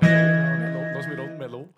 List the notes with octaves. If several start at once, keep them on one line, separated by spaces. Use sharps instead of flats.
E3 D#5 G#6 A#6